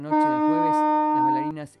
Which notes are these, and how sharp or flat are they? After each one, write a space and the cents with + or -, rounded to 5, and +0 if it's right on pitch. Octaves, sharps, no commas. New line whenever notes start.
D#4 -35